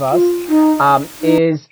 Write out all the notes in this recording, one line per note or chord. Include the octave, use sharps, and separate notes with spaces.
F4
D#4
D#4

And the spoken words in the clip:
us, um, is